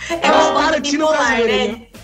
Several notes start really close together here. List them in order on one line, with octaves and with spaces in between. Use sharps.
C#4 D#5 G4 D#4 C#5